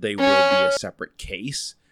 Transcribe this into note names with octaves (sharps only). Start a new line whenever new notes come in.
C#4